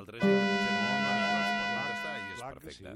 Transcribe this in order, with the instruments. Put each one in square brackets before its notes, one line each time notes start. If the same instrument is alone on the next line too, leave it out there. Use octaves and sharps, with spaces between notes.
[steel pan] G3 D5 [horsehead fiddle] G#3 F5 [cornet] B4